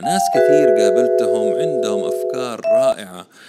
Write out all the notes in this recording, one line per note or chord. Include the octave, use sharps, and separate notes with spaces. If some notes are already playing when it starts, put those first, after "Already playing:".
F5 G5
F#4 G#4 B4 E5
E5